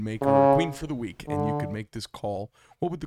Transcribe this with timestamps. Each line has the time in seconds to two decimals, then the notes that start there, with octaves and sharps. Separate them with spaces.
0.21 C#3
1.28 D3